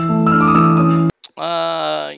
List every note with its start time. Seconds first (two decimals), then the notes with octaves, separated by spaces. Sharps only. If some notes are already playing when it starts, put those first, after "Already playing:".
Already playing: E3 E6
0.09 A3
0.27 E6
0.32 D4 F6
0.41 D6
0.47 D#6
0.55 E3 E6
0.77 C#4 D#6